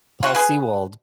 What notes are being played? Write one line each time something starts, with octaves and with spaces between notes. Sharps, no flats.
F4 F#4 F#5
G#4 B4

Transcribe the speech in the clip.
Paul Sewald,